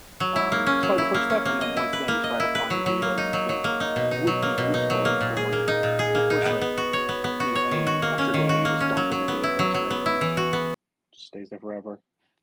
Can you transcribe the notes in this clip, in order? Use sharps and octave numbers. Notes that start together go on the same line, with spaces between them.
F#3
E4
A#3
C#4
F#3
E4
A#3
C#4
A#3
D#5
E4
B4
A#3
D#5
E4
B4
F#3
F#3
A#3
D#4
F#3
F#3
A#3
D#4
B2
D#4
F#3
A#3
B2
D#4
F#3
A#3
A#2
G#4
A#3
D#4
A#2
G#4
A#3
D#4
B3
B3
F#4
C#5
B3
B3
F#4
C#5
D#3
F#4
A#3
C#4
D#3
F#4
A#3
C#4
F#3
F#3
B3
E4
F#3
F#3
B3
E4
E3
F#4
B3